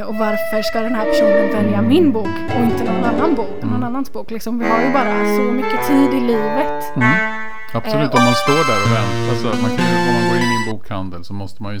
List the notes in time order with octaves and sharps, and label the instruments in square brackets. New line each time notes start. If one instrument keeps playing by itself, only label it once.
[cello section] E5
C#4 D#4 E4 A#4 D5
G#2 G3 G#3 A#3
[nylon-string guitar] E4
A2 C#3 E4 A4 E5 F#5
C#4 F#4
F#3 A3 C5 F#5
A3 B3 C#4 D4 F4
D2 G#4 A#4
[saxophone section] E2
G#3
A4
B2
D3
A3
[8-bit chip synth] D5 G5 D6
C6 E6 G6
A#2
B3
F3 A5
B5